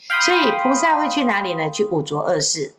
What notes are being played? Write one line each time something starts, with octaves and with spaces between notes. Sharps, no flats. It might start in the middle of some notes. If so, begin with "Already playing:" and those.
F5 G5 B5 C6 D#6